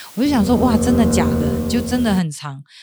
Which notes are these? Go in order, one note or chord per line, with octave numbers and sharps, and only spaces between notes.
F1 D#2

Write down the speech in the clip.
我就想说：“哇，真的假的？就真的很长。”